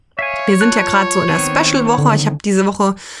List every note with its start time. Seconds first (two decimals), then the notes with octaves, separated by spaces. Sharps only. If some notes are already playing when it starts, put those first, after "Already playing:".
0.19 C#5 E5 F5 G#5
0.61 F4 A5 F#6
1.29 D#3 B3 C4
1.98 D3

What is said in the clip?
Wir sind ja gerade so in der Special-Woche. Ich habe diese Woche